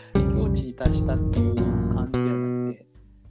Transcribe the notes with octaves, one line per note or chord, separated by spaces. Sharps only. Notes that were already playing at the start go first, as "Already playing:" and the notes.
B1 F2 C#3 G3
D1 G#1 F2 D#3
D#1 F#2 A#3
A1 F#2 A#2
B2